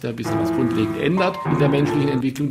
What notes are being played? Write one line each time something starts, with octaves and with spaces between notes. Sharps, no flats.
F2 A2 E3 F3
D5 A#5 C6
G1 E2 B2 F3
C#2
A#2 A4 A5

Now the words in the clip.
da ein bisschen was grundlegend ändert in der menschlichen Entwicklung.